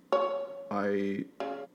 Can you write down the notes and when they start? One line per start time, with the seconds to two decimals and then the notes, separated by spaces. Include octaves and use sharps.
0.12 C#5
1.40 C#3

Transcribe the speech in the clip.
I,